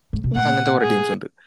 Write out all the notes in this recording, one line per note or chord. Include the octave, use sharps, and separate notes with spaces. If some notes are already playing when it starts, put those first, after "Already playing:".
G#2
B2
A#2 F#5
G#4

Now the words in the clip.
അങ്ങനത്തെ കുറെ ടീംസ് ഉണ്ട്.